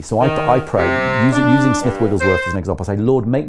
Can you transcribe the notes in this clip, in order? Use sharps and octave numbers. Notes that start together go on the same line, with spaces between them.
D#3
C3
D4
G2
C5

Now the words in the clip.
So I, I pray, using, using Smith Wigglesworth as an example, I say, Lord, make